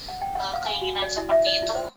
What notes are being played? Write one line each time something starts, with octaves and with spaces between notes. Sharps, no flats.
F#5
G5
F#5
F5
G#5
F#4
D5
E4
E5
D5
F4
C5